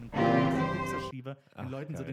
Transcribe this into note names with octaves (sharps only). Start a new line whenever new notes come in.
A#2 C#3 E3 C4 F4 G4
G2 G4 C5